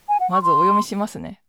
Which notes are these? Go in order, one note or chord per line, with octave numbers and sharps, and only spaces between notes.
G#5
F#5
C#6
C6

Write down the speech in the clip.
まずお読みしますね。